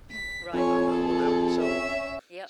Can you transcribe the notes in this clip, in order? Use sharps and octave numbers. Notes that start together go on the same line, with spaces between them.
B6
F2 C#5 G#5
G#4 A4
C#4 E5